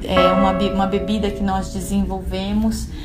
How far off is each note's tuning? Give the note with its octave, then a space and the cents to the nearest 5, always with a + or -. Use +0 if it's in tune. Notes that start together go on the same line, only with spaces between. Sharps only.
C4 +30 C#5 +0 E5 +0